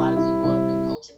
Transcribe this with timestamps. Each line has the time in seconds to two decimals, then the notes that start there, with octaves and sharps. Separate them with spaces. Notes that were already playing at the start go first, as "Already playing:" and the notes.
Already playing: C3 G3 C4 E4
0.17 E4
0.43 C3 G3 C4 E4